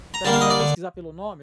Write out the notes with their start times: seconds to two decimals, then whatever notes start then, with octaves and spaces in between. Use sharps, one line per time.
0.14 A#5
0.25 D3 G3 A#3 A5
0.33 F5
0.41 D#5
0.50 D5
0.60 D3